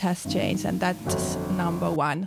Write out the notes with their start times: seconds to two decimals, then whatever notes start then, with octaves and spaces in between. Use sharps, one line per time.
0.25 G#1 G2 D#3
1.05 G1 F2 D3 F#3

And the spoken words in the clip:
has changed, and that's number one